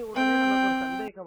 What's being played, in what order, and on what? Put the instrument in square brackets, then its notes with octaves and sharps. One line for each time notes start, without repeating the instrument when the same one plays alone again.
[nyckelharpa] C4 G5